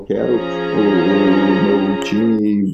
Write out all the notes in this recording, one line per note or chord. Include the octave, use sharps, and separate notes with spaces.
F3 C#4 G#4 A#5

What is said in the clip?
quero o, o, meu time